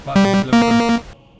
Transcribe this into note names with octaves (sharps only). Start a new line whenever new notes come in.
G3
A#3